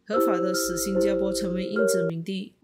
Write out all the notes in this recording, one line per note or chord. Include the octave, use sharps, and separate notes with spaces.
E4 G4 C5 E6
F6
E4 G4 C5
G4 A#4 C#5 F6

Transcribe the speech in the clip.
合法的使新加坡成为英殖民地。